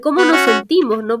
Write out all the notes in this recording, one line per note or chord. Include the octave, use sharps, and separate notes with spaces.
B3
C#4 F#4
C#4 F#4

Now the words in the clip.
cómo nos sentimos, ¿no?